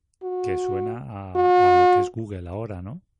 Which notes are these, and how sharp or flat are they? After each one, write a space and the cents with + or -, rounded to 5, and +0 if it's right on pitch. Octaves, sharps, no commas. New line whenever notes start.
F#4 -25
F#4 -45